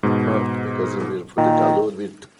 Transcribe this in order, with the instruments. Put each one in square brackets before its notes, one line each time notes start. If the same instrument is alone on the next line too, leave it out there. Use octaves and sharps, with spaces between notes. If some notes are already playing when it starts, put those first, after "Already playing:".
[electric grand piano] G#2 B2
[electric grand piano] A#2 [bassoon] D#3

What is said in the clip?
But Because if we- for the Galud, we,